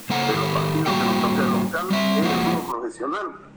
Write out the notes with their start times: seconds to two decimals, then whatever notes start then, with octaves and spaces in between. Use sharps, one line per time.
0.10 C#3 A#3 A4 F#5 A#5
0.31 D#3 G4 A4
0.86 A2 G3 A#3 F#4 G5
1.90 G3 E5
2.22 F3 G#3 A#3 F4 F#4